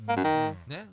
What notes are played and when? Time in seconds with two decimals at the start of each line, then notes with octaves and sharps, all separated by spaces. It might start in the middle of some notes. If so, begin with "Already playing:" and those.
0.09 A#3
0.16 F#2
0.24 D#3